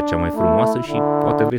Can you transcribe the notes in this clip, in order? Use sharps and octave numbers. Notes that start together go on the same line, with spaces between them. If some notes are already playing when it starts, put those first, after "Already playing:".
Already playing: D4
A3 E4
D3 E4